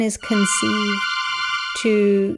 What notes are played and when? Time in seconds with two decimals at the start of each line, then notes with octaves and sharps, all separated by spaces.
0.18 C6 D6 F6 F#6